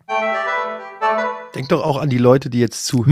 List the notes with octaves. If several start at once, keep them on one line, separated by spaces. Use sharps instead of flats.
A3 G5
E5
G4 D5
B4 E5
A3
G4
A3 A4 D5
B4